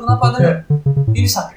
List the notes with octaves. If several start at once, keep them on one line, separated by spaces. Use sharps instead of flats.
A2
B2
C#3
D3
C#3
C#3
A2
G2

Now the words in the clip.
kenapa ada Iya. ini sakit